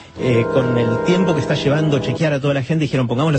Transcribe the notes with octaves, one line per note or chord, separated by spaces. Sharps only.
G2 E3 G#3 A#4 C5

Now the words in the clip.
eh, con el tiempo que está llevando chequear a toda la gente dijeron pongamos la